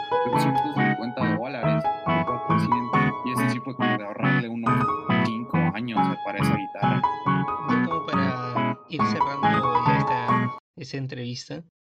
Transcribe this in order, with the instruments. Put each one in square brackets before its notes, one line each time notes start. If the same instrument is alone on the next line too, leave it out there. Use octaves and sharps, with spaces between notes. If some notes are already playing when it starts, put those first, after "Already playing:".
Already playing: [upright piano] G#5
B4
[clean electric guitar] C#3 E3 A3 D#4 [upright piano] A5
[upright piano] G#5
[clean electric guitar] C#3 G#3 D#4 F#4 [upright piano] F#5
[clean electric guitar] G#2 E3 A3 D#4
[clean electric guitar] D#2 D#3 A3 [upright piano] E5
[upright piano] G#5
[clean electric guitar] F#2 E3 B3 E4 [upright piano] C#6
[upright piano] C#6
[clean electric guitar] G#2 E3 A3 [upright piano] C#6
[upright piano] B5
[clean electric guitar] D#2 C#3 G#3 B3 F#4 [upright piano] C#6
[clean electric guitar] B2 A3 C#4
B2 G#3 D#4 F#4
C#3 F#3 B3
[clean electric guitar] C#2 B2 A3 [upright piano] D#6
[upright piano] D#6
C#6
[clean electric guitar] B1 A2 F#3 B3 E4
F#2 E3 B3
[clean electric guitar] C#2 C#3 F#3 [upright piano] G#5
[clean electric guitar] F#2 C#3 E3 G#3
[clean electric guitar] C#2 B2 F#3 [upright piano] G#5
[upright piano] B5
[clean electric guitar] D#2 C#3 F#3 [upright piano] C#6
[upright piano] D#6
[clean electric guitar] B1 B2 F#3 B3 [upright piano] C#6
[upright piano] C#6
[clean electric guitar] G#2 F#3 C#4 [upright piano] D#6
[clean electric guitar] B2 G#3 C#4 E4
[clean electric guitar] A2 G#3 B3 [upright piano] C#6
[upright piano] B5
[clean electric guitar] A2 E3 G#3 [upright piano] G#5
[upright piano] D#6
C#6
B5
[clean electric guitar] D#2 C#3 G#3 C#4 [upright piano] A5
[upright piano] A5
[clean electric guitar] B1 B2 G#3 [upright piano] C#6